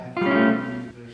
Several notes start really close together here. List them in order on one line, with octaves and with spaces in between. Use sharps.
F4 G3 C#4 E4 A3